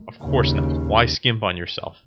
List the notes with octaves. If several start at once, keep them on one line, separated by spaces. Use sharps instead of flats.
D#2 C#3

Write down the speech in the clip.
Of course not. Why skimp on yourself?